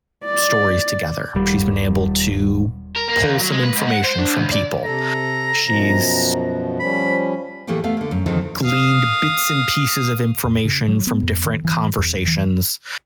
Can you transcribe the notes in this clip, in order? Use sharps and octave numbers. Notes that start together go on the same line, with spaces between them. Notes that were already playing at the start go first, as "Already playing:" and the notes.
D5
D#1 G3
A#4
A#3
D#2
F#3
G#3
B4
G#2
F#5
C5
D4
C#2
D5
C3 A4 A#5
F#2 B2 F3
F3 G3 C#4 B5
A2 E3 A3 A#3 G4 G#4
A3 B3 F5
D3 A#3
F#2
E2 D3 D#3 F3 G#3 C4
F5 D#6
F2
C#3
F#3
B3
F2
D#3
E3
E2
E3